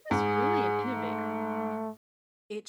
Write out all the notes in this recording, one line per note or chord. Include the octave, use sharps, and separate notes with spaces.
G#2 G#4
A3